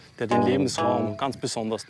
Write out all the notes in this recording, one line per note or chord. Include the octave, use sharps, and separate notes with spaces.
G2 G#3
G#2 E3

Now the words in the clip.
der den Lebensraum ganz besonders